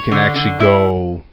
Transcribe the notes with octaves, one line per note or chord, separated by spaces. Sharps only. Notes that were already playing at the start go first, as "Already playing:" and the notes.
Already playing: C#5
D3
D3
E4